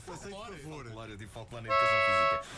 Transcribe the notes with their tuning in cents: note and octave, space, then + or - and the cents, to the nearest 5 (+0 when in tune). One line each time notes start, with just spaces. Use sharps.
C#5 +0 E5 +0